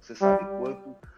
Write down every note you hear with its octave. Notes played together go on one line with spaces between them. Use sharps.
G3